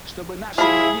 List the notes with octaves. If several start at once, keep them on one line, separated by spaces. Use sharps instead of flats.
F3 E4 G#4 E5 B5